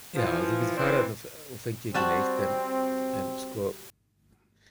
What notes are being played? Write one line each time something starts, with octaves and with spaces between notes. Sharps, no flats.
E3 F3
E3 C4 D4 B4 C5
G3 C4 F#4 A5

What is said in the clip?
Já, þú getur farið þarna og fengið ekki neitt en, en sko